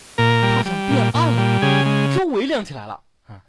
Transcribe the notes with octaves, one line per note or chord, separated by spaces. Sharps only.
A#2 A#4
G3
G3
A#2
A#2
G3
C#3 G#4
G#3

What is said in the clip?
它好像变暗了，周围亮起来了啊！